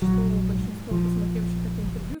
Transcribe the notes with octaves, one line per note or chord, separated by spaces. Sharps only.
A#1 F#3
G#2
A#1 F3
A#1
F#1